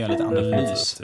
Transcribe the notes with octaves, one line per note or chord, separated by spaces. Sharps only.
E4 E5
B4
G#4 E5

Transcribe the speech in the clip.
göra lite analys.